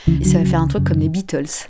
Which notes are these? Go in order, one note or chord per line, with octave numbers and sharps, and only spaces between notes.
C#2 C#3 E3
D3 F#3
C#2 C#3
F#2 C#3